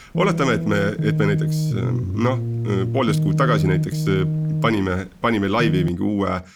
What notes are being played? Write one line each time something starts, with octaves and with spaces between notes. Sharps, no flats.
E3
D#3
A#2
B2
F#2
G#2
A#2
D#3
D#3
D#3